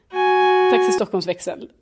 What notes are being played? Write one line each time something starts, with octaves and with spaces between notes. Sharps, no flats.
F#4 G#5